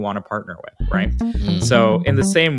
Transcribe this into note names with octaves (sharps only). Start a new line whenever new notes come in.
F#1
F#3
B1
A#3
B1
F3
A#2
G3
F3
G#2
G3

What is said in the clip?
want to partner with, right? Mm. So, in the same